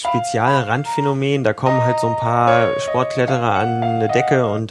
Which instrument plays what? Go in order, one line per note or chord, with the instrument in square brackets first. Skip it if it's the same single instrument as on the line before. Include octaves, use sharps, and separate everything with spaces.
[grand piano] F5 [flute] B5
[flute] B5
A#5
[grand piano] D#5 [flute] A#5
[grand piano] C#5
D#5
F5
F#5
F5
[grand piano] D#5 [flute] F#5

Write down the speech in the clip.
Spezialrandphänomen? Da kommen halt so ein paar Sportkletterer an eine Decke und